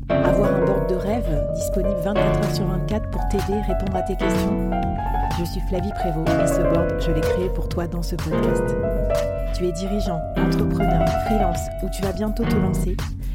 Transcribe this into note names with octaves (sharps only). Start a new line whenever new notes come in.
D2 C#3 F3 A3 C4 D5 E5
D#5
C5 D5
B4 C#5
B4
A#4 C5
D5
D#5
D5
D#5
D5
D#5
C5 D5
D5
D3 F3 A3 D4 F#4 C#5 D#5
A5
F#5 G#5
F#5 G#5
F#5 G#5
E5 F#5
E5 F#5
B2 F#3 B3 E4 A4
F5 G5
G#5
A5
F#5 G#5
G5 A5
F5 G5
F5
E5 F#5
E2 C#3 E3 D#5 F5
D5 E5
C#5 D#5
C5 D5
B4
B4
B4
A#4 C5
C2 A#2 F3 G#3 A#4 C5
A#4
B4
B4
E5
D#5
D5 E5
F5
E5
D#5 F5
E3 G3 C4
F5
E5 F#5
E5 F#5
E5 F#5
F5 G5
E5 F#5
G2 D#3 F#3 A#3